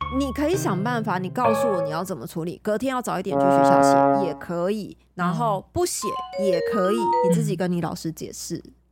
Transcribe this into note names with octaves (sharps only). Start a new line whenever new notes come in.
D2 C#6
C3 D#3 C5
A2 A4 C#5 G#5 D6
C#3
C6
F#5
C#5
A#4
D#6
F4
A#5
B4